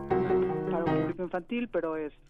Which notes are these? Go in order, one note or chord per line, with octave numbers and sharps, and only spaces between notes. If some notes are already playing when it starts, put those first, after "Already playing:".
Already playing: C#2
C2 F#3 F#4
C2 F#3 F#4
D#3
F#3
C2 D#3 D#4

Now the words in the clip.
claro. para un público infantil, pero es